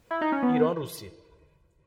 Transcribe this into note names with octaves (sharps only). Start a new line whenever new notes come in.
E4
D#4
C#4
B3